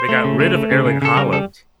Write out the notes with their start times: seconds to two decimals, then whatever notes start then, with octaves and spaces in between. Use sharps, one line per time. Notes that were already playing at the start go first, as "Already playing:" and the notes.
Already playing: C5
0.09 A3
0.24 C#3
0.40 A3
0.55 A3
0.71 C#3
0.85 C#3
1.02 C#3 A4
1.17 G3 A#4
1.32 G3 A4